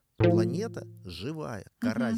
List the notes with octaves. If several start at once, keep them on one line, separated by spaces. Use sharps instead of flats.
A2 F3